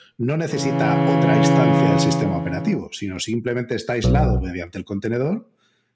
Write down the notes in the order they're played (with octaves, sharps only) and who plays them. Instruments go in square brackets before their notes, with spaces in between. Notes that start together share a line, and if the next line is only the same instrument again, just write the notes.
[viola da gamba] C#3 E3
[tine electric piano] B1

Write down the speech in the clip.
no necesita otra instancia del sistema operativo, sino simplemente está aislado mediante el contenedor